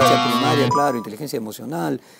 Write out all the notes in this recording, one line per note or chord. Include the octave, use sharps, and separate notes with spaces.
B2 F5 C#6 D6
B5 D6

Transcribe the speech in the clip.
primaria, claro, inteligencia emocional,